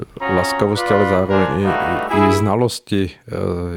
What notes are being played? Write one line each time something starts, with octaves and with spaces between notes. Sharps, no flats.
C4 C#4 F4 F#4 A#5 D#6
F4 B4 D5
A#3 D4 A#4 C5 D5 G#5
G3 A3 D#4 F#4 B4 F5
E4 G#4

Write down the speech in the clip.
laskavosti, ale zároveň i, i znalosti eh,